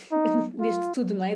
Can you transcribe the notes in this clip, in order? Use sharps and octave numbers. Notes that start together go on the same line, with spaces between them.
D#4
F4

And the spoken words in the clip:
desde tudo, não é?